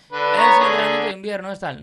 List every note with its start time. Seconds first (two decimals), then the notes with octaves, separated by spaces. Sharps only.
0.12 D3 B4
0.37 B3 C#5 A#5
0.60 D3 G#4